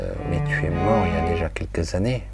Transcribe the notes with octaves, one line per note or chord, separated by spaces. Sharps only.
D3
G#3 F#5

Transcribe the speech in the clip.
mais tu es mort il y a déjà quelques années.